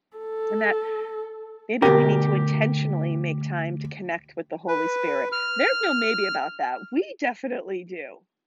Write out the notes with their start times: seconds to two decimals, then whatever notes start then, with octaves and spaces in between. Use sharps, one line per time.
0.18 A4
1.82 D2 B2 G4 A#4
4.68 B4
5.32 F6